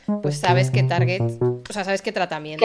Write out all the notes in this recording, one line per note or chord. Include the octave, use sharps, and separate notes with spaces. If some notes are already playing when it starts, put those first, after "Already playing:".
G#3
D3
B2
C3
B2
C3
B2
A#2
B2